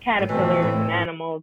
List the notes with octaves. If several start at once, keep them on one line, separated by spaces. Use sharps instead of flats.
A2
B2 E3 A3 C4
A2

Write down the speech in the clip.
caterpillars and animals,